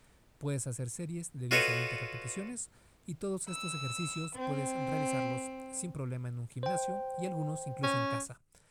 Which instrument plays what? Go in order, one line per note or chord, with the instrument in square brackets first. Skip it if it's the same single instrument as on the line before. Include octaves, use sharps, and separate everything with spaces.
[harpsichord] F4 F#4 A4 B4 C#5 D#5
[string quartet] E6
C4
[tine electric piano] C5 G5
[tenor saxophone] C#4